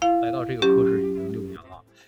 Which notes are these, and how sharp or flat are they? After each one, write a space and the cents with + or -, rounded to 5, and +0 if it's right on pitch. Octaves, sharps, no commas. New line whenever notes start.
E4 +35 F5 +0
F#3 +0 C#4 +0 G4 +0